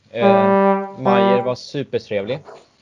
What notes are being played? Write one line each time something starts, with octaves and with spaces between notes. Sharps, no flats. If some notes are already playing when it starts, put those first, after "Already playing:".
G3
G3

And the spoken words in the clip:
Uh, Majer var supertrevlig.